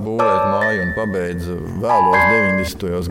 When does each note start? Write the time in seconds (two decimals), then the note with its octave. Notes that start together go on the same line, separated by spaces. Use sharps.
0.19 B4 C#5 D5 A5 D6 E6
0.61 A6 A#6
1.89 G#5 A5 B5
2.13 D5 C6 G6 G#6 C7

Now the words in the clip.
būvēt māju un pabeidza vēlos 90.